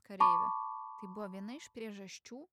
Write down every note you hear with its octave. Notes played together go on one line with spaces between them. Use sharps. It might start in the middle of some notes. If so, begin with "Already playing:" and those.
A5 B5 C#6 D6